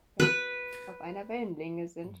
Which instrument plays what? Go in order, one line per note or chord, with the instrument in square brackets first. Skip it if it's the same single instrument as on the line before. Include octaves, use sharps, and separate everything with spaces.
[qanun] B4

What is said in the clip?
ja, auf einer Wellenlänge sind.